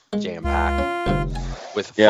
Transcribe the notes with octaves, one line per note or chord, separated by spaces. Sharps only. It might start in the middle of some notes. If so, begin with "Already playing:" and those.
G#3
C#2 F4
C#4
F1 D2 G2 C3
G#5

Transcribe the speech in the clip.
jam packed with Yeah.